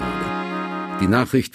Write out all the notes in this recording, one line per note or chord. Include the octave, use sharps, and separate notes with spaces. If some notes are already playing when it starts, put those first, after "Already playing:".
Already playing: F#3 C#4 D#4 F4 G#4
D#4
D#4
D#4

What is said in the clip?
habe. Die Nachricht